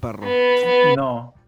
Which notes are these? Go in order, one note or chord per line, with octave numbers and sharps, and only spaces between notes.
B3
B3